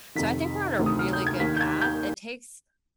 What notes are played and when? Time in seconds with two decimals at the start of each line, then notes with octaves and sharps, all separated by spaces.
0.15 F2 C3 D#3 B6
0.79 D2 C3 D#3
0.86 D#6
0.99 F6
1.13 G6
1.27 G#6
1.40 D#2 D#3 B6
1.57 G6
1.61 G#6
1.82 G6